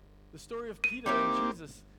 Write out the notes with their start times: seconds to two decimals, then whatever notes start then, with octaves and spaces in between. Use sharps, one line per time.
0.84 D#7
1.06 A#3 C4 D#4 E4 G4 A#4 D6